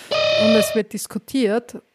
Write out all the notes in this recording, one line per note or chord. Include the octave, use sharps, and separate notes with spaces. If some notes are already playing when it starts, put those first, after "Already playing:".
D5 D#5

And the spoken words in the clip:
und es wird diskutiert